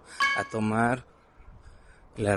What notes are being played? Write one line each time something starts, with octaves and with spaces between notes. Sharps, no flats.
C#6 G#6 C#7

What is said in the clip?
a tomar la